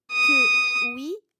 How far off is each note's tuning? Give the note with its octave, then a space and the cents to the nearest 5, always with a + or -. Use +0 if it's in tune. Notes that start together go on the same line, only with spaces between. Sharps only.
D#6 -5